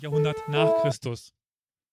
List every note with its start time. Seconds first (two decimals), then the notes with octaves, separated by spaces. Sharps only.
0.12 A4
0.56 E4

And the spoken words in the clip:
Jahrhundert nach Christus.